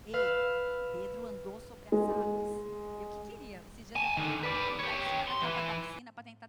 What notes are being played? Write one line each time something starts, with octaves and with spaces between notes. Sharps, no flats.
B4 F5 E6
G#3
G#5 A5
D3 D#3
B4 D5
G4 C#5
C6
E3